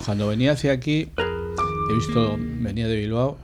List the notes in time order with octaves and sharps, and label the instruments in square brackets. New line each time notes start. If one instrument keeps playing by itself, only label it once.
[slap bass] F2 [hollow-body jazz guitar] G#4 A#4 B4
[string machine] D#3 [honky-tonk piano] D6
[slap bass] A#3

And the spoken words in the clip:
Cuando venía hacia aquí, he visto, venía de Bilbao